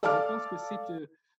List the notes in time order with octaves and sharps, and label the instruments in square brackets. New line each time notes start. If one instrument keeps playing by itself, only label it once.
[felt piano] A4 D5 F5 A5 D6 F6